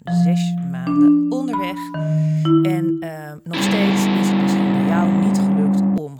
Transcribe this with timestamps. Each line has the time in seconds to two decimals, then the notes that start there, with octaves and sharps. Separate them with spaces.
0.07 F3
0.87 D4
1.53 B5
1.94 D#3
2.45 E4
3.54 F#3 G3 C#4 E4